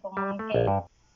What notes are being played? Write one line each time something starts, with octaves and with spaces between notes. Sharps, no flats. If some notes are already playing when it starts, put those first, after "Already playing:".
G3
A3
A#1
G2